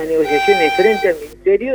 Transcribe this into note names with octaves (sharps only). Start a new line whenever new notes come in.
G5